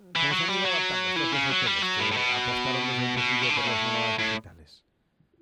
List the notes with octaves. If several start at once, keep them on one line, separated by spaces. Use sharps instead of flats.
E3
F#3
G3
F#3
E3
C#3
F#3
G3
F#3
A2
A2
B2
B2
C#3
D3
C#3
A2
A2